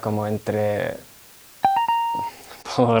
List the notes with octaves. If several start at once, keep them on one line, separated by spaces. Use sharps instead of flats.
G5
A#5
A#5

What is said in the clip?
como entre... Puedo